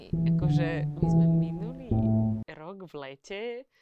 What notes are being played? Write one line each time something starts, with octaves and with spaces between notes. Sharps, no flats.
E3
D3
E3
A2